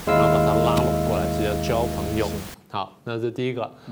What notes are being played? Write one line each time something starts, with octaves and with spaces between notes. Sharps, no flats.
D#2 G#3 E4 F5 E6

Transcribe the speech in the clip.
然后把它拉拢过来，这叫交朋友。好，那这第一个。